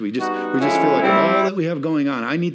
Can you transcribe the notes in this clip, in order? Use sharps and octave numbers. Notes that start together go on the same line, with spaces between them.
G3 B3 D#4 F#4
D3 F3 G#3 C#4 E4
G3 C4 E4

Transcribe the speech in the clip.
We just, we just feel like of all that we have going on, I need